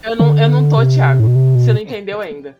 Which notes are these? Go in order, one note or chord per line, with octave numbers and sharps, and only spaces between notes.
D3
C3
A2
B2
C3
B2